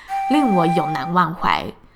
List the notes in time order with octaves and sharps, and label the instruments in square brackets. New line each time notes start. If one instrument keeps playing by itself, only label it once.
[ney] G5